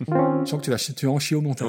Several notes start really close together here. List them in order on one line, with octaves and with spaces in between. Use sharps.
D#3 F4 C4 C#4